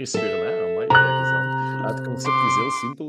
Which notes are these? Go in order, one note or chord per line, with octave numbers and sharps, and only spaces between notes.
A4 E5
C3 A#5 F#6
C6 D6